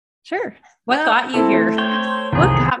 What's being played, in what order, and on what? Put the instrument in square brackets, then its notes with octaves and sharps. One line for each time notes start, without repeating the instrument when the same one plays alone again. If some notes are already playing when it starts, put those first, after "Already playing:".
[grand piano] C4 E4 A4
A3
[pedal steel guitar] C5 C#5 G5
[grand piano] C2 F2 [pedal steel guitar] D#3 G#4